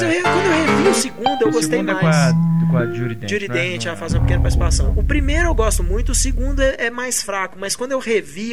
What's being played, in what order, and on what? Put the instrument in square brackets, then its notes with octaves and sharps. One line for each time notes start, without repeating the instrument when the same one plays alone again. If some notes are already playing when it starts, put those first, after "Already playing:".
[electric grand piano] G2 D3 A4 F5 A5
F#2
G#2 C#3 G#3 A#4 E6 C#7
A3 A#3 G4 A4 C5
[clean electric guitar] G5
D#4
E3
F4
[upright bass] D#1 C2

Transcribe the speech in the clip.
Eu, quando eu revi o segundo, eu o gostei segundo mais. É com a, com a Judy Dent. Judy Dent, ela faz uma pequena participação. O primeiro eu gosto muito, o segundo é, é, mais fraco, mas quando eu revi,